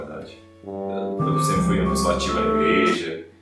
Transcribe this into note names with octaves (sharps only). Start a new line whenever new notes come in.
G2
C3 D#3 C4 D6
C#2 F3 G3
C#6
A3 E6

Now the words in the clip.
verdade. Eu sempre fui uma pessoa ativa na igreja,